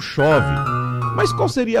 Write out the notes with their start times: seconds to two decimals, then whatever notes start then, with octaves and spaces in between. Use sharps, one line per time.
0.19 F#6
0.31 C#3 D#6 F6
0.57 D#6
0.66 B2 D6 E6
1.02 A#2 C#6 D#6
1.19 C6 D6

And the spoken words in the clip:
chove. Mas qual seria